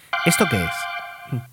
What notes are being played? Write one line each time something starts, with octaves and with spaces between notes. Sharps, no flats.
F5 G5 C6 D6 F#6